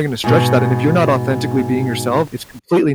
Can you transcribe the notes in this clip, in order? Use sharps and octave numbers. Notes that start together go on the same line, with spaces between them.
G#2 B2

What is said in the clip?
going to stretch that and if you're not authentically being yourself it's completely